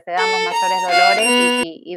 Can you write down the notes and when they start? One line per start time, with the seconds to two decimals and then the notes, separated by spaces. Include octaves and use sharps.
0.18 A4
0.53 A#5
0.88 F#4 F5
1.21 B3 F7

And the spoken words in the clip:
se dan los mayores dolores y,